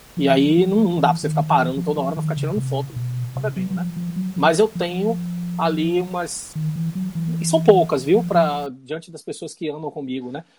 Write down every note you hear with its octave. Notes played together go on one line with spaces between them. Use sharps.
F3
E3
F3
F3
F3
E3
D#3
E3
F3
F3
D#3
C#3
C3
B2
C3
F#3
F#3
F3
F3
F#3
F3
F3
D#3
E3
F#3
E3
F3
F3